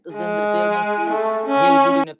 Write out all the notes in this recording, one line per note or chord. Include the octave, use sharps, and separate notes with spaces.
G#3
A3
C#4